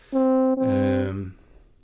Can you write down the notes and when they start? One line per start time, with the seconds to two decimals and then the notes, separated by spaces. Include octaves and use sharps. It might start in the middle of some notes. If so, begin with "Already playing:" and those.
0.14 C4
0.57 C4